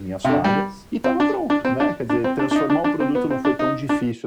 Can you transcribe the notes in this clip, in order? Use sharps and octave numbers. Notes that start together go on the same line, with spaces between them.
C3
D3
G3
C4
D4
D4
C4
D4
D4
C4
D4
D4
D#4
D4
D4
C4
B3
C4
D4
D#4
D4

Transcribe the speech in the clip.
minhas falhas e estava pronto, né, quer dizer, transformar o produto não foi tão difícil